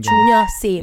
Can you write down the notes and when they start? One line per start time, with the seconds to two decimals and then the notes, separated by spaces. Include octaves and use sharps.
0.08 A#5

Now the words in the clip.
csúnya, szép.